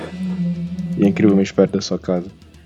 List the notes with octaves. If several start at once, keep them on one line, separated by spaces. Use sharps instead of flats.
F#3
F3
F3
F#3
F3
F3
F#3